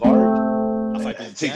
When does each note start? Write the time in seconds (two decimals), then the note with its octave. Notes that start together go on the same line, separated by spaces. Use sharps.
0.04 A3 C4